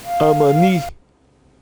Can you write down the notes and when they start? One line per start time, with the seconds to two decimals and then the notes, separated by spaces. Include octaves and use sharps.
0.04 F5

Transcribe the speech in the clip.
Амани